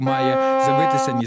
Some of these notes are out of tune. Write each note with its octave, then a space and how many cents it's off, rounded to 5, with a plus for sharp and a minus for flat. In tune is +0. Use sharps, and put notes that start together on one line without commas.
C4 +25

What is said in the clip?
має з'явитися ні